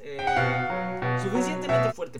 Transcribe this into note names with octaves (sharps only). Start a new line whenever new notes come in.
G5
F#5
B2 F5
F#3
B2
F#3
B2 E5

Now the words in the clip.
eh, suficientemente fuerte